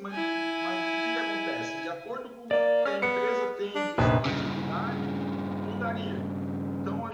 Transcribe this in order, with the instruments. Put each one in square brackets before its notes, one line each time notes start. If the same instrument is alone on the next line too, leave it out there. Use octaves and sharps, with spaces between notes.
[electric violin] E4 G#5
[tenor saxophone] A#3 [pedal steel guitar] D5
[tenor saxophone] C#4 [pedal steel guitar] F6
[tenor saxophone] B3 [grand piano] C#7
[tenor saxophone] D4
[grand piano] F1 A#1 [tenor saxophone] B4
[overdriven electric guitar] G2 C#3